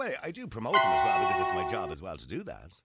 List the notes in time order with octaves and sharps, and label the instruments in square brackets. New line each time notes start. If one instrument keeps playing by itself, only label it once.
[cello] F#4 [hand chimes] E5 G5 A#5 [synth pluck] C6 F#6 B6